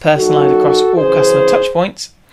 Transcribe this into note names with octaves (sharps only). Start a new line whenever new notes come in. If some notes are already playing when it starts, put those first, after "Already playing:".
D#2 D#3 F#3 F#4 A4
F#2 C#3 E3 G#4 C5